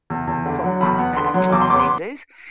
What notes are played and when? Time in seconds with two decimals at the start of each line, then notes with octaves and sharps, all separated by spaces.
0.10 E2
0.27 E2
0.46 D3
0.64 F#3
0.81 E2 B5
0.99 B3
1.16 D3 C6
1.34 F#3
1.52 E2 D6
1.61 C6
1.70 B3 D6
1.79 C6